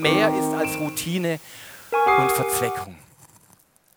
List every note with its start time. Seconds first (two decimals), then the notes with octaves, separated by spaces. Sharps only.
0.02 D#3 C4 D6
0.64 D7 E7
1.92 A#4 G#5 C#6
2.06 G4 F#5 D6 D#6 C7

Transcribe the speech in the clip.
mehr ist als Routine und Verzweckung.